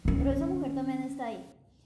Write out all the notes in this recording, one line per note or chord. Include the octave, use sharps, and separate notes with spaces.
D#3 C#4